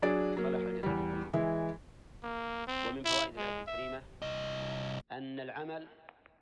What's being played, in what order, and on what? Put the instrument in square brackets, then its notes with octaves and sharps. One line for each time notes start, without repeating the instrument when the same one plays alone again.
[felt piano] F#3 D4 G#4 D5
F#3 A#3
E2 G3
E3 G#3 E4
[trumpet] A#3
C4
E4
G#3
E5
[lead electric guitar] C2 D#5